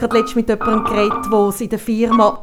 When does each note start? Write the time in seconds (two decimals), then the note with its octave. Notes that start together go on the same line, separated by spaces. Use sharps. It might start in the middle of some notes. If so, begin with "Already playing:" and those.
0.11 D#6
0.61 D#6
0.73 D6
0.85 D6
0.98 D#6
1.11 D6
2.11 C#6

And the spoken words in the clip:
gerade letztens mit jemandem geredet, wo sie in der Firma